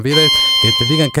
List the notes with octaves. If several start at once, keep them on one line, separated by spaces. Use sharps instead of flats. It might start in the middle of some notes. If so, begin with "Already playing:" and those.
C6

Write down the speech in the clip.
vida, que te digan que